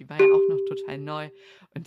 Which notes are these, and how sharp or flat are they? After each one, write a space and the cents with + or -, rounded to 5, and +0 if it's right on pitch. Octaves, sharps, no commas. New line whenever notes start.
G4 +0